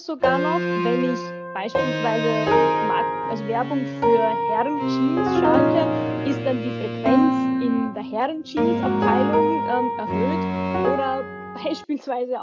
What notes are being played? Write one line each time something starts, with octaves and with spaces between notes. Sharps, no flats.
F3 F4 C5
D#3 D#4 C5
G#4
A#4
C#3 C#4
A#4
C3 C4
G#4
F#4
F4
D#4
A#2 A#3 C#4
C4
G#2 G#3 A#3
F#4
G#4
F#4
A#4
F#2 F#3
F#4
G#4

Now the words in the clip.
sogar noch, wenn ich beispielsweise also Werbung für Herren-Jeans schalte, ist dann die Frequenz in der Herren-Jeans-Abteilung ähm, erhöht oder beispielsweise